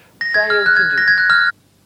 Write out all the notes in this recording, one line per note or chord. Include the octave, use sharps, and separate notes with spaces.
A#6
G#6
F6
F#6
G#6
A#6
G#6
F#6
F6